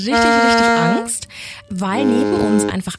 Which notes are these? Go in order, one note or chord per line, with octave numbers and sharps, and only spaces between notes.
A#3
G#2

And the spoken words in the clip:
richtig, richtig Angst, weil neben uns einfach